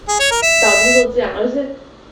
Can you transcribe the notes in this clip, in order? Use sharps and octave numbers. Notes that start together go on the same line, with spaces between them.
G#4
C#5
A#4
E5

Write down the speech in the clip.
倒不是说这样，而是